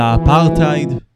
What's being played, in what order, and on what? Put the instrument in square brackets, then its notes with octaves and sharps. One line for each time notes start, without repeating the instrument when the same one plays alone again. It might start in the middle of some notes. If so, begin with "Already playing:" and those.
Already playing: [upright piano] F3 B3 F4 G#4
[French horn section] E3
[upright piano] A2 F3 G#3 C4 F4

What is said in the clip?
האפרטהייד,